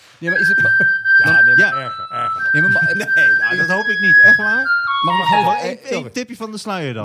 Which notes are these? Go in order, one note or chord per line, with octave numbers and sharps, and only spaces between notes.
G#6
G6
G6
E6
G6
G6
G#6
G#6
G6
F6
C#6
A#5
A#5
G#5
G#5